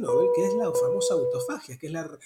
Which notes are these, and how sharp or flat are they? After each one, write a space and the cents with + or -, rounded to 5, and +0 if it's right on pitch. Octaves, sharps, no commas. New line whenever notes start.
B4 -30
B4 +0